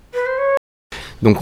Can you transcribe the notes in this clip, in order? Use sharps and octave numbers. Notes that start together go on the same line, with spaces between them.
B4
C5
C#5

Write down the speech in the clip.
Donc